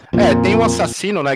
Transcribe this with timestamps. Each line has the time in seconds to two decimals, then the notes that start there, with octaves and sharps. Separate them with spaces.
0.13 F2 A#2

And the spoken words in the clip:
É, tem um assassino, né?